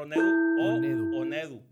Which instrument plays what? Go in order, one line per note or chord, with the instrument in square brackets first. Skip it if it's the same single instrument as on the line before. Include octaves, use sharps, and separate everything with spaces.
[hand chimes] E4 A4 G6